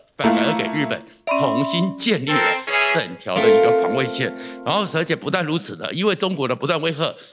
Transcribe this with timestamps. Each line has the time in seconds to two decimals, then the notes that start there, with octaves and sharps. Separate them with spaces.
0.24 A3 A#3 E4 F4
1.27 C#4 D5 E5 B5 C6
2.28 C4 A4 A#4
2.68 E3 C#4 G#4
3.35 A3 C4 F4 A#4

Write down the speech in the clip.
反而给日本重新建立了整条的一个防卫线。然后而且不但如此呢，因为中国的不断威吓，